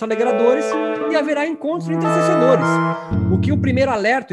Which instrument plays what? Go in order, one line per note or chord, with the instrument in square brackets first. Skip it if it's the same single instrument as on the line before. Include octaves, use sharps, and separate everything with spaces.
[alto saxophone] A3
[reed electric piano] B4 C#5 G5
[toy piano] D#4 C#6
[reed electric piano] D4 [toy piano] A4 E5
[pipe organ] E3
[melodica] A4 D#5 A5
A#4 C6
[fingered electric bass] F#2 A2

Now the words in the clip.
alegradores e haverá encontros entrecedores. O que o primeiro alerta,